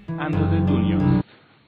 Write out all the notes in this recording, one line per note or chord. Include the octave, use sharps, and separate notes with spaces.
E3
F#1
D4
C2